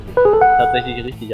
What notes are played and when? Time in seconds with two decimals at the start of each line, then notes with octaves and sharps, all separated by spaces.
0.17 B4
0.25 G#4
0.33 A4
0.41 F#5